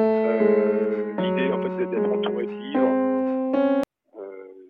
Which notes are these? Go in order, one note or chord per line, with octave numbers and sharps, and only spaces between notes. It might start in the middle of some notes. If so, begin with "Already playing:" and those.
Already playing: A3
G#3
F#3
G#3
C4
C#4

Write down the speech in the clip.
Euh, L'idée en fait d'être entouré de livres, euh,